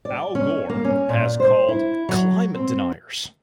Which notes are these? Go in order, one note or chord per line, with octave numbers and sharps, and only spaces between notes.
D5
C#4
A#3
C#4
A#2
C5
E4
F#3
C4